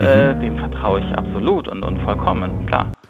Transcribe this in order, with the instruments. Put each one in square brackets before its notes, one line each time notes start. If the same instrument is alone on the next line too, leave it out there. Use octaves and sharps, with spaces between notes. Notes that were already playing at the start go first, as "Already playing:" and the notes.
[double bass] C2 [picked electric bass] D#3 A#3
[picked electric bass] D2 G2 F#3
[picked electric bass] C2 [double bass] F#2 B3
[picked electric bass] D#1 G#1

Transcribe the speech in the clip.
äh, dem vertraue ich absolut und, und vollkommen, klar.